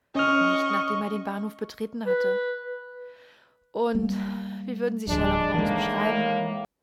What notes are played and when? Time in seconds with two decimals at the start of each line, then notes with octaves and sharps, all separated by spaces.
0.15 C#4 D#5 C#6 F6
2.06 B4
3.95 G3 A#3
5.08 D1 G2 F3 G#3 D4
5.54 A2 D#3 E3 G#3 A#3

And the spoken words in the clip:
Nicht nachdem er den Bahnhof betreten hatte. Und wie würden Sie Sherlock Holmes beschreiben?